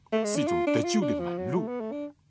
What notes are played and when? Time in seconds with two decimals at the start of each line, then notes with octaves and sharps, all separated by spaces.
0.12 A3
0.24 G#3
0.36 D4
0.48 F4
0.67 D4
0.85 F4
1.02 D4
1.20 F3
1.38 F#3
1.56 A3
1.68 B3
1.80 A3
1.92 D4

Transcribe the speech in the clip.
是一种得救的门路。